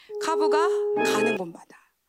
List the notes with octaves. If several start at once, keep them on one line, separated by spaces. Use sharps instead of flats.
G#4
C3 D#4 G#4 A4 G#5